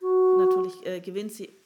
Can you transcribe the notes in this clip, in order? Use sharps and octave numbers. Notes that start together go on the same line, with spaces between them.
F#4